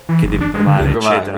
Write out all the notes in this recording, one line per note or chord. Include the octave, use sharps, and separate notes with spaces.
E3
F#1
D4
G#3
D3
C#2